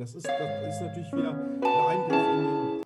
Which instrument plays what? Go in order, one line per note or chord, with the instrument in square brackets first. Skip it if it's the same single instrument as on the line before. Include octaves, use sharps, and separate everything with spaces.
[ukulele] C#5 F5
[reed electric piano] G#2
B3 C#4
[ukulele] F#4 A5 [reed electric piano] B4
[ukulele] C#4 A5 [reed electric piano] E4 G#4